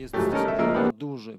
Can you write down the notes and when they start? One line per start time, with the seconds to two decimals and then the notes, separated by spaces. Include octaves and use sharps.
0.13 G#2 F3 F#3 A3 G4
0.32 G3 C#4 D#4 A4 A#4
0.45 A3 E5
0.59 F3 G#3 A#3 G#4 A#4 E6
0.74 E3 A#3 B3 D4 G4 B5